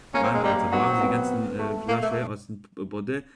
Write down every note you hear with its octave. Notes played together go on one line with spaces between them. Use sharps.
A#3 C#4
C4
G#3
G3 A#3
F#3 B3
C4
B3
A3
A#3
A3